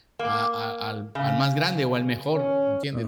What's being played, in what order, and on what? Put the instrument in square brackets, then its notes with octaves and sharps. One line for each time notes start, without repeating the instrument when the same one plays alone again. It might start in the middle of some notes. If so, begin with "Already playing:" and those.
[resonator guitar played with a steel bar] A#3
C#3
[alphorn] C#4